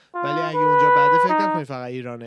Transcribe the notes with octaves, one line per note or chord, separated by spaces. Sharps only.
F4
B4
D#4